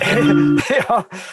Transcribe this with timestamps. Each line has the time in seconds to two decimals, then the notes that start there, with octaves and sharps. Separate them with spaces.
0.07 D3
0.16 D4
0.26 F4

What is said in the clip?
ja,